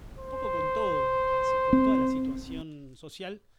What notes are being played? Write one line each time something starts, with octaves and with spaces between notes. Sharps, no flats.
C5
C4